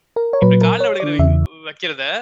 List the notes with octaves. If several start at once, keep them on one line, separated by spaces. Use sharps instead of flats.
A#4
C#5
A#2 F#3 B4
A#4
C#5
D5
E2 C#3 E3 E5